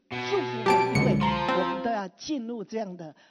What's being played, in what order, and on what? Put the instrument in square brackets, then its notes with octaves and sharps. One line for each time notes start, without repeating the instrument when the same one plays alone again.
[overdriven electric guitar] B2
[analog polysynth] F#3 C4 [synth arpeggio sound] G4 A5 D7
[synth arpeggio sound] C#2 C#7 [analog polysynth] D3 F#3
[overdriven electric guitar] F3 [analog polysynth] A#5 C6
[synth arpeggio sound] C4